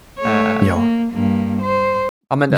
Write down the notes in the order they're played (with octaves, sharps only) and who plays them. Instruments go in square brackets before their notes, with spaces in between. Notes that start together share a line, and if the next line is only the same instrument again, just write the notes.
[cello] A3 C#5
A#3
G2 A#3
C5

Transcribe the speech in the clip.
Eh, Ja. Ja, men Ja.